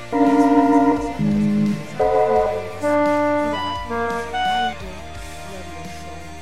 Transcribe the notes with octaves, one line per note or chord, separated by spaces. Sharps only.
C#4 D4 A#4 F5 A#5 B5
D#3 G#3
A4 C5 D#5 F#5 B5
D4
B5
A#3
F#5